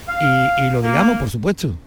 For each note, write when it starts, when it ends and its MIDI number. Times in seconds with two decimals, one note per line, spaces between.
0.08 0.73 77
0.82 1.20 58